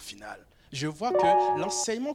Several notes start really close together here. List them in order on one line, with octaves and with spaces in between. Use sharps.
F#4 D5 A#5 G#5